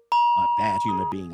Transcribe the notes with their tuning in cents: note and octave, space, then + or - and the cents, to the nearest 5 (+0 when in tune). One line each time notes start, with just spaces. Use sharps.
A#5 +40